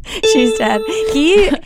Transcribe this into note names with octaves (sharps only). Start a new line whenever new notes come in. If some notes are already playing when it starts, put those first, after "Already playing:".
A4